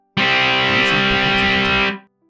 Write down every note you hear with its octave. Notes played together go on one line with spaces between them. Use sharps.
G3 C4